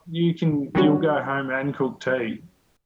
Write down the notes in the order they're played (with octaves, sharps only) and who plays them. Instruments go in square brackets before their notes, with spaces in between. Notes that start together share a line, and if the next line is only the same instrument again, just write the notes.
[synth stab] D#3 E3 F#3 G3 C#4 F#4